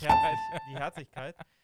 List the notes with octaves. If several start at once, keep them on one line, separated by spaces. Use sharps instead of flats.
A5